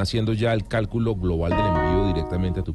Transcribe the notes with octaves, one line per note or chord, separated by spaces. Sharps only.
D#4
F#4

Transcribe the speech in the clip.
haciendo ya el cálculo global del envío directamente a tu